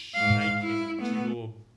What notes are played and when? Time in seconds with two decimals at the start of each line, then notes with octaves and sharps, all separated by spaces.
0.15 G#2 F5
0.63 E4
0.99 A3 B3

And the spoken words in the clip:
shaking to your